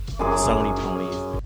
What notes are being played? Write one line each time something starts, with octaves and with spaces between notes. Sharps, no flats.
F#2 G#4 D6